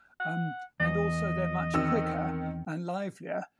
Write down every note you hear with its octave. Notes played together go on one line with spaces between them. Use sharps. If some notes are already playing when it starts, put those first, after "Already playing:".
F#5
E2 D#5
D#3 C4 E6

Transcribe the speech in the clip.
Um, and also, they're much quicker and livelier.